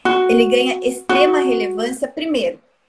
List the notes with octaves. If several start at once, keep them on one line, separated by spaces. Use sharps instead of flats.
F#4
F#4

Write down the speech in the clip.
ele ganha extrema relevância primeiro,